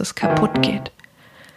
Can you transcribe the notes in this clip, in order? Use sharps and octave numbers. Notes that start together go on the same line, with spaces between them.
E3
D#3
C3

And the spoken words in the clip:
es kaputt geht.